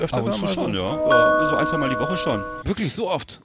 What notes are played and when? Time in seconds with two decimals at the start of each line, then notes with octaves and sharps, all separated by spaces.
0.86 B3 D#4
1.11 C#6 F#6